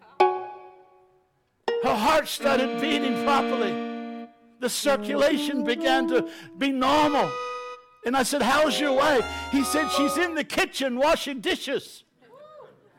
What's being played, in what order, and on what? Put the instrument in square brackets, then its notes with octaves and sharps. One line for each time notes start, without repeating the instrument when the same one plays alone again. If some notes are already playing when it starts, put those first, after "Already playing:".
[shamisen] F#4 C#5 G#5
A#4
[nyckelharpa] A#3 D4
[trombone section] G#3
D4
E4
[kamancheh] B4 D#6
[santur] G#3 C4 G#4 [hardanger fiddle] F#4 C5
[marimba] D#2 [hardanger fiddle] F5 [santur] G#5 A#5 [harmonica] F6
[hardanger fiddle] F#4 [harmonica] D#6
[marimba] C#5 D5 C#6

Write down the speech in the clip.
Her heart started beating properly. The circulation began to be normal. And I said, How's your wife? He said, She's in the kitchen washing dishes.